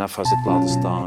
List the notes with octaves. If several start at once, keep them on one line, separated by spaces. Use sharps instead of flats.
B2 A5
F#3 C#4 F4
B2